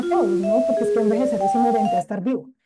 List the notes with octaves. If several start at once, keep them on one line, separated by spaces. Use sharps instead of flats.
F4
E5
G#4
D5
G5
F5